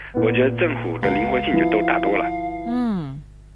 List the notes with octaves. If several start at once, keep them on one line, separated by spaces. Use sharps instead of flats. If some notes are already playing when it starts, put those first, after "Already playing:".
A#2 B3
C#2 F5
F3 E4 B4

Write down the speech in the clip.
我觉得政府的灵活性就都大多了。嗯